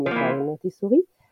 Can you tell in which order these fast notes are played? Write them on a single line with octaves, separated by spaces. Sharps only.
F3 A#3 E3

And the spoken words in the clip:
matériel Montessori